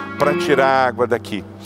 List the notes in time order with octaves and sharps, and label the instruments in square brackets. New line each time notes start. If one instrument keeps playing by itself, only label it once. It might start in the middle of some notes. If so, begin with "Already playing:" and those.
Already playing: [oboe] C#4
[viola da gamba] F3